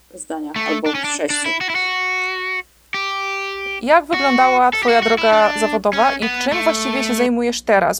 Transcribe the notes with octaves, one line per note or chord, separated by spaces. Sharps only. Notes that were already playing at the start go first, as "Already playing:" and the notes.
A3
D4
C#4
D4
D4
E4
F#4
E4
F#4
G4
F#4
A4
G4
F#4
F#4
E4
D4
C#4
B3
A3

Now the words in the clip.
zdaniach albo w sześciu. Jak wyglądała Twoja droga zawodowa i czym właściwie się zajmujesz teraz?